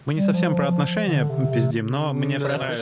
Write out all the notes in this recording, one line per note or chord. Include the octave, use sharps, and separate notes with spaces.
G3
F3
F3
F3
D3
C3
C3